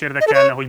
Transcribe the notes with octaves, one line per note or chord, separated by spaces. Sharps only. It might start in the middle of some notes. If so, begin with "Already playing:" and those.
D#5
A4
C#5